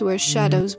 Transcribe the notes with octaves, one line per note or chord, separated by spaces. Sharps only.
D3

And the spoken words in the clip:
where shadows